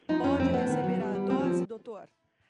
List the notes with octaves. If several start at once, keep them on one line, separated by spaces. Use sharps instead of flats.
F3 D#4
F2 C#4
A2 C4
A2 B3
D#3
F#3
G3
G3
F3 C4
C#4
F3 C4